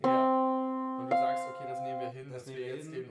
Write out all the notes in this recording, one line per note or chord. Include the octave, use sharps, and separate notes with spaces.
C4
F5